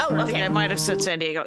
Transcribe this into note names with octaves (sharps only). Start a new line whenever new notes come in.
D#3
D#3
G3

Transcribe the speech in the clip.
Oh, I think okay. I might have said San Diego.